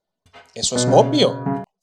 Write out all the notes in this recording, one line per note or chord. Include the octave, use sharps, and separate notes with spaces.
B2
C#3
C#3